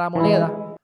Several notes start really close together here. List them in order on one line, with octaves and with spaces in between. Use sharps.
E3 E4 G#3